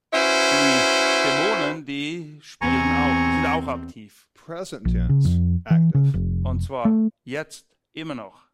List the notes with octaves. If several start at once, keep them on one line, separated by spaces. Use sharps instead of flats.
C#4 E4 F#4 B4 C5
E2 C4 G#5 A#5 C#6
A#1
C#3
F2
E3
C#3
F1
A3